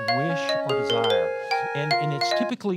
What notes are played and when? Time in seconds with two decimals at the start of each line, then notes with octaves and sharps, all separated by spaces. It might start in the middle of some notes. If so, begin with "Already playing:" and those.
Already playing: C#5
0.08 F5
0.29 C#4
0.49 D#5
0.69 G#4 F5
0.90 A#4
1.04 A#4
1.10 C5 G#5
1.50 A#4 G5
1.91 F4 F5
2.21 F5
2.31 D#5 G#5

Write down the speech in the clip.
wish or desire. And, and it's typically